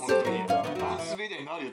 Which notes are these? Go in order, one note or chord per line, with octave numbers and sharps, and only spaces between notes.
G4 A4 C5
F#3 A#4
F#2 C#4 F5
D2 G2 B3
F2 F#3
E3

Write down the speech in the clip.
ダースベイダー本当にダース・ベイダーになるよ。